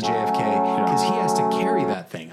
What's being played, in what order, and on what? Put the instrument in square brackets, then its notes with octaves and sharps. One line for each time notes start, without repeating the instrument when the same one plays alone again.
[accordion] F#3 A3 C#4